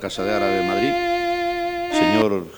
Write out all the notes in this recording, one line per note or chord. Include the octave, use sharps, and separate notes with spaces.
F4
D#4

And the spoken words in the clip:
Casa de Árabe Madrid. Señor